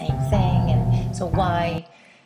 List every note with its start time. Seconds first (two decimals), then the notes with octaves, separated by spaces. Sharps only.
0.09 C3
0.32 D#1 B2 F#3
1.33 G#2 D#3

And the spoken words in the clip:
same thing and so why